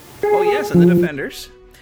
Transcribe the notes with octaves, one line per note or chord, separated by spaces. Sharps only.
G#4
F3